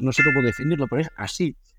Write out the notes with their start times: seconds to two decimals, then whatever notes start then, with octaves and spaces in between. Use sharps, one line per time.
0.17 F6 A6 C7 E7